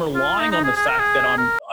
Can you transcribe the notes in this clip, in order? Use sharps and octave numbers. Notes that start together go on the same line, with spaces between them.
F4
D#4
D#4
G#4
G#4
A#4
G#4
A#4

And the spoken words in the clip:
relying on the fact that i'm